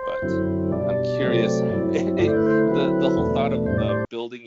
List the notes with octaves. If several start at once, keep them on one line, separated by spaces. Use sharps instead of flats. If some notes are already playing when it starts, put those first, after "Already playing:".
Already playing: C5
F#2 D3 F#3 C4 E4
B2 G3 D4 D5
C3 F#3 A3 C4
G2 F#3 C4 E4
D3 A3 E4 D5
C5
B4
C5
D3 F#3 C4 E4 B4
E2 B2 A3 D4
A2 G3 D4 C5
D5
C5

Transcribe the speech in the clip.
but I'm curious. the the whole thought of uh, building